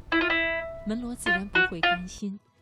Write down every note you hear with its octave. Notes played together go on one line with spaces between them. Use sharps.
E4
F4
E4
F4
F#4
F4